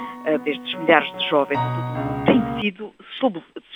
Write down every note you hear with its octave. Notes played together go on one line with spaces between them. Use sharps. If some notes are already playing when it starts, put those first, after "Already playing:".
Already playing: B3 A#5 C#6
B3
F#3
F#3
B2 F#5 A#5
C#2
A#3